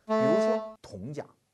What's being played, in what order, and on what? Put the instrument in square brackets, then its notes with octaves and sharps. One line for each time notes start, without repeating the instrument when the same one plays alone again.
[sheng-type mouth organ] A3